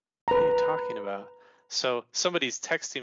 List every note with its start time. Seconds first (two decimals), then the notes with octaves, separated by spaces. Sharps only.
0.28 B4 A#5